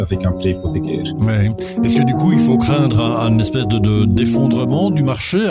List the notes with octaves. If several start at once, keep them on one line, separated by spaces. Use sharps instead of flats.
F#2
F#3
F#3
D#3
F#2
F#3
F#3
F#3
F#3
A#3
F#4
D#3
A#3
F#4
D#3
D#3
F#3
D#4
D#4
F#4
F#4
A#2
A#2
D#4
F#3
G#2
F#3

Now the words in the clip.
avec un prêt hypothécaire. Ouais. Est-ce que du coup, il faut craindre un, espèce de, d'effondrement du marché